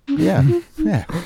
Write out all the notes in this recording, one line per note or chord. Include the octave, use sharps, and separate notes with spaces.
C#4
D#4
F4
D#4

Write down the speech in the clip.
Yeah, yeah.